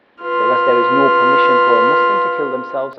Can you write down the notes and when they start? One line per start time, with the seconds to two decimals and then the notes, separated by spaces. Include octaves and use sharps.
0.21 F4 B4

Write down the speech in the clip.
Because there is no permission for a Muslim to kill themselves,